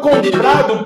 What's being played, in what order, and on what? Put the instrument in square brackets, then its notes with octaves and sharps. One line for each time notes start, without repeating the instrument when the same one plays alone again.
[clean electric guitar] E3 G3 [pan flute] A4
[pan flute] G4
[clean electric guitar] E3 G3 [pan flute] F#4
[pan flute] G4
[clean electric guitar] D3 F#3